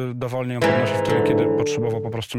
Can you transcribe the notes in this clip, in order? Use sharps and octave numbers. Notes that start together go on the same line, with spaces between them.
G#2 C3 D#3 E3
D3 F#3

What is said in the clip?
dowolnie ją podnosić wtedy, kiedy potrzebował po prostu